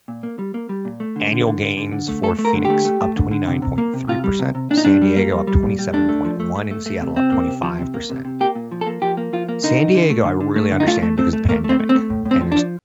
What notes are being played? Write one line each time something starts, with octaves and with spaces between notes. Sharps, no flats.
A#2
A#3
G3
A#3
G3
A#2
A3
D3
D3
D3
D3
D3
D3
A3
A3 A4
A3
A#4
D3
G4
A3
A3
A3
D3
D3
C3
C3
A#3
C3
C3 F4
G3
C3
C3
A#2 D4
D#4
G3 D4
G3
A#3
G3
G3
A#2
G3
A3 D4
A3
F3
A3
A3
A3
A3
C3
C3 C4
A#3
C3
F3
C3
A#3
C3
C3
A#3 G4
A#2
F3
A4
A#3
F3 G4
A#3
F3 F4
A#3
D3 D#4
D3
D3
A3
D3
D3
A3
D3
D#4
A3 F4
A3
A3 C4
A3
A3 A#3
A3 C4
A3
C4
A3
A2
A2
C4
F3
D4
F3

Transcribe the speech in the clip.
Annual gains for Phoenix up 29.3%, San Diego up 27.1 and Seattle up 25%. San Diego I really understand because of the pandemic and there's